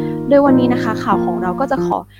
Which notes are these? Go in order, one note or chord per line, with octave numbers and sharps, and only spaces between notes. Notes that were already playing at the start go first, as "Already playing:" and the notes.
Already playing: D#3 A#3 F4 A#4
A#2 F3 C4 D#4
F3 A#3 F4
F3